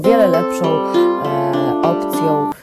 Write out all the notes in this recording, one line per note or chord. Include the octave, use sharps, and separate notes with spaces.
C4
A4
G3
F4
A3
D4
G3
D4